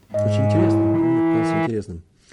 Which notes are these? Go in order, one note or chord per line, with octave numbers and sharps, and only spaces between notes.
G#2 D#5
E4
E3 E4
A#4